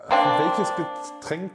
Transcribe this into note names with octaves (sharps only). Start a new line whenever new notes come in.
A#3 C4 D4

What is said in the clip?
welches Getränk